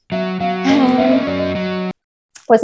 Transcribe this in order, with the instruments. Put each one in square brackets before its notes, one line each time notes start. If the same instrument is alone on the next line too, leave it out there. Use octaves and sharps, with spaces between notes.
[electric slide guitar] F#3 [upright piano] E5
[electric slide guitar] F#3 [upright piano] F5
[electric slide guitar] A#3 [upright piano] D#5
[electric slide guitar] C#4 [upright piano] E5
[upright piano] D#5
[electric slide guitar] F#3 [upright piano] D5
[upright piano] D#5
[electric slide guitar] F#3